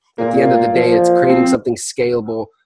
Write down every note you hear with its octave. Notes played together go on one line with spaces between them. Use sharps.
A#2 A#3
F4
F3
C4